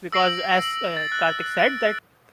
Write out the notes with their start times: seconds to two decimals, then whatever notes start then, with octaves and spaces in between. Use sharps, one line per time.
0.12 E6 A#6 C7 D7 F#7
0.97 A6
1.12 F#6
1.59 D7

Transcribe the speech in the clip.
Because as uh, Karthik said, that